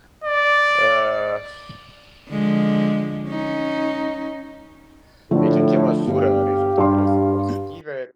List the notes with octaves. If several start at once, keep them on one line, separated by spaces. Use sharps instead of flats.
D5
D3 F3 G#3
C#4 D#4
A2 D3 F3 A3
G1 G4 F5
G2 C6